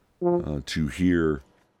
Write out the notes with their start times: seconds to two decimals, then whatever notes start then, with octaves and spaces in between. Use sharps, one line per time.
0.22 F3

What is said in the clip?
uh, to hear